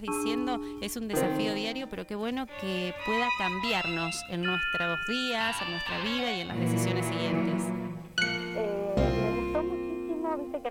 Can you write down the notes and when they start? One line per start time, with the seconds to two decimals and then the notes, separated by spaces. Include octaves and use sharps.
0.08 D4 G#4 A5 C#6 E6 D#7
1.13 D#3 C4
2.48 D4 C#5
2.99 B5 D#6
3.62 F5 E6
4.43 F6 A6 D#7 F#7
5.41 G2
5.60 D5
5.86 F#2 C5
6.06 C#4 C#5
6.19 F#5
6.51 A#2 E3 F#3
8.18 F3 A#3 F#6 C#7
8.97 C2 A#3 C4 F4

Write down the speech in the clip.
diciendo es un desafío diario, pero qué bueno que pueda cambiarnos en nuestros días, en nuestra vida y en las decisiones siguientes. Eh, me gustó muchísimo, viste que a